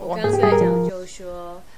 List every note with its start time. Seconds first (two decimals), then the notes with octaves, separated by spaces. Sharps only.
0.24 G#2 G#4
0.33 G4
0.43 G3 G#4
0.52 A#4
0.61 F3